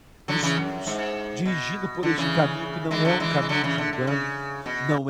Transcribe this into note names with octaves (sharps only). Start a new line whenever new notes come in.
D3 F#3
C#3 E3
F#2
G#2
B2
D3
C#3 E3
E3 G#3
D3 F#3
E3 G#3
G#3
D3 F#3
C#3 E3
D3
D3
C#3
B2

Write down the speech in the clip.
nos, nos dirigindo por este caminho que não é um caminho de engano, não